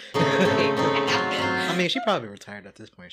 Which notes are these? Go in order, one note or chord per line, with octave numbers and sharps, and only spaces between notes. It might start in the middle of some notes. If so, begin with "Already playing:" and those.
C#3 A3 C4 D#4
C#3 A3 C4 D#4
C#3 A3 C4 D#4
F#3 C4 F4 C5
F#3 C4 F4 C5